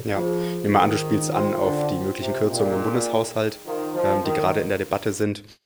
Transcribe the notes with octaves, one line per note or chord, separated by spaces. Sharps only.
F3 F4 G#4 C5
D#3
F4 C5 G5 C6
D3
C3
A#2 D#4 G#4 D#5 G5
D#3 F4 C5 F5 C6
F3
D#3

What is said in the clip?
Ja, ich nehme an, du spielst an auf die möglichen Kürzungen im Bundeshaushalt, ähm, die gerade in der Debatte sind.